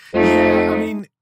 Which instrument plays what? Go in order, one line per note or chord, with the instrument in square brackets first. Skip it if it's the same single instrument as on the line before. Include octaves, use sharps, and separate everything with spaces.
[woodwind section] F2 [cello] A3 D#4